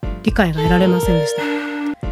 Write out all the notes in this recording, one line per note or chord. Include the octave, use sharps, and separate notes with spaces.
A4
A#4
D5
D4